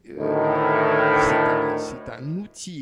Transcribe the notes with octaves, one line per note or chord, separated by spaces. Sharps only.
D2 A2 D#3